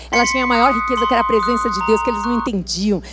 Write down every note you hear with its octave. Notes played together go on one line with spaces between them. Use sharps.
C6 B6 C#7
D#6 F#6
C6
D#6 F#6
A#5
C#6 F#6